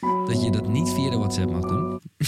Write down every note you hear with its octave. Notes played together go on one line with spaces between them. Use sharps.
F#3 B5
G1
B3
F#3
B3
F#3
F#3 D6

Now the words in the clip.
dat je dat niet via de WhatsApp mag doen.